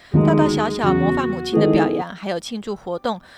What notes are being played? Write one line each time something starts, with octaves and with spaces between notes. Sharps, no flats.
D#2 D#3 F#3 G#3 A3 D#4
E2 C#3 F#3 F#4
D#3 G#3 B3 E4 G#4 A4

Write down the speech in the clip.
大大小小模范母亲的表扬，还有庆祝活动，